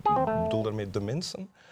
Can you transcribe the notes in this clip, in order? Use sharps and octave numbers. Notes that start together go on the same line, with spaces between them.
G#4
C4
A3